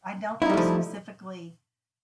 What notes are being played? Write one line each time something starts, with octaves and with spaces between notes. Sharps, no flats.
F3 G3 A3 D#4 E4